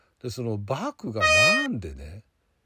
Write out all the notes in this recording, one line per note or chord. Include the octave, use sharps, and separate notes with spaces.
D#5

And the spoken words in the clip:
で、そのバクがなんでね、